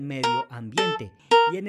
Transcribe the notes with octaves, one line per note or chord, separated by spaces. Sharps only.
A#4
A4
A#4